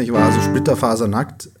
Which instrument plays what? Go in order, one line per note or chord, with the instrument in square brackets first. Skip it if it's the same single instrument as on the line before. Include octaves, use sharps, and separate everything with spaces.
[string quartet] G2 D3 G3 D4 A4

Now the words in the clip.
Ich war also splitterfasernackt.